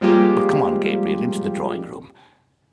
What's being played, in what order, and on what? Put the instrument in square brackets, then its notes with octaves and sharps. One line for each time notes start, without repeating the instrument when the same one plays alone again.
[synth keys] F3 G3 G#3 A#3 F4 G4